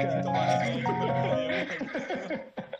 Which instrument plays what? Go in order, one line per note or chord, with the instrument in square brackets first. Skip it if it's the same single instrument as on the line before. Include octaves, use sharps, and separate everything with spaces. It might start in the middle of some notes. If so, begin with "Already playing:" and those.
Already playing: [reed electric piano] C3 C#4 C#5 F5
F#3
G#5
F#5
C3 F5
D#5 F#5
A#3
F3 F#5 A#5
C3 C#5 F5
C#5
C4 C5 D#5